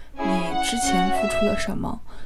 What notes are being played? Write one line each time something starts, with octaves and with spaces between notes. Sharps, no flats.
C#4 E4 G#4 G#5
F#5
C#4 F#4 F#5
E5